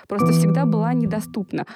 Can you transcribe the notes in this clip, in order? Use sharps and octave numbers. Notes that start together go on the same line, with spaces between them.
E3 B3 D6